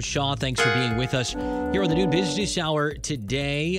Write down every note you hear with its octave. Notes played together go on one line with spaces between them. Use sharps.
F4 G#4 A#4 F5 F#5
A#2 F#3 B3 D4